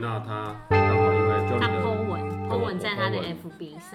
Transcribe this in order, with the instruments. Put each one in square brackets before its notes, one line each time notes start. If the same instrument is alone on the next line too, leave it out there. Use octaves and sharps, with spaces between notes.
[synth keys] G2 A4 G5 D#6 C7 E7